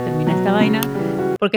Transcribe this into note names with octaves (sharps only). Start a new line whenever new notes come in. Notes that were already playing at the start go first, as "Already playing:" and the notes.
Already playing: B2 F#4
F#3
C#3
E3 G3
F#4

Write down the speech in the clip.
terminar esta vaina, porque